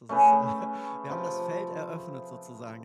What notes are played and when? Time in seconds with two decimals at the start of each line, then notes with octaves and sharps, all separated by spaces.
0.09 A3 C#4 G#4 B4
1.10 C3 F3